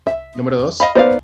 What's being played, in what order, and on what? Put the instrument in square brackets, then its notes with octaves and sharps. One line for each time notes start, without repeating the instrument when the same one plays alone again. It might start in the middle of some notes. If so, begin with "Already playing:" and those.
[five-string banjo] E5
D#5 F5 B5
[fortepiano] B3 C5 [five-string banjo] D#4 D5 F5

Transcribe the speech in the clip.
Número dos.